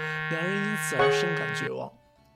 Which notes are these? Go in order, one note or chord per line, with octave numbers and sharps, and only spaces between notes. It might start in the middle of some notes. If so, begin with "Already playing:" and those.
Already playing: D#3 A#4
G#4 C#5 F#5 C#6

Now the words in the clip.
两人因此而深感绝望。